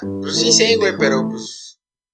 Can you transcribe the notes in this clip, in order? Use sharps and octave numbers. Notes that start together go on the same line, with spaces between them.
G2
E3 A3 E4
G2
E3 A3 E4